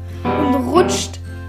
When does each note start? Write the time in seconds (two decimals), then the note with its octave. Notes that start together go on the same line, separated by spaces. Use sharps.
0.25 E2 B2 G3 B3
0.76 E2 B2 G3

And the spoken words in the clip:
und rutscht